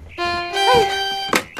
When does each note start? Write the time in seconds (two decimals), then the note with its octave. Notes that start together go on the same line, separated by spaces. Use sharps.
0.18 F4
0.50 G4 G5
0.89 G5